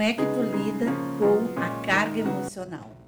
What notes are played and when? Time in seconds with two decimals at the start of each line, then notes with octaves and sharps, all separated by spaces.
0.18 C#3 G#3 B3 D#4 G#4
0.53 C#3 G#3 D#4 G#4
0.87 C#3 F3 A#3 C#4
1.22 F#3 B3 F4
1.56 A#2 G#3 C#4
1.91 D#3 G#3 D#4 A#4
2.24 C#3 F#3 B3 F#4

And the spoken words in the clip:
é que tu lida com a carga emocional.